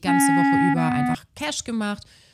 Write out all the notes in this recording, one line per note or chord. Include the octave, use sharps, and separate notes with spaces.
C#4
B3